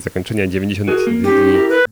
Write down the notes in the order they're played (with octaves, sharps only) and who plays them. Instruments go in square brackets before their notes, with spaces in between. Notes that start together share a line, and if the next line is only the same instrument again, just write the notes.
[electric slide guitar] F#4 G#4 A#4
A#3
[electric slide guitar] C#4 D#4 [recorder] G4
[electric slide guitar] E4 A#4
[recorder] B4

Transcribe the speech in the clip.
zakończenia 90 dni